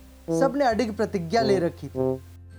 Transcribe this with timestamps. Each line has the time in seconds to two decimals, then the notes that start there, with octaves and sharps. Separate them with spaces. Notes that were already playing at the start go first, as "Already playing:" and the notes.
0.28 E3
1.39 C3
1.95 C3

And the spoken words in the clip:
सबने अडिग प्रतिज्ञा ले रखी थी।